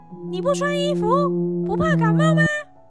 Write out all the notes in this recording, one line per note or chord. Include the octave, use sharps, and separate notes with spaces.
F3
E3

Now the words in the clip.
你不穿衣服，不怕感冒吗？”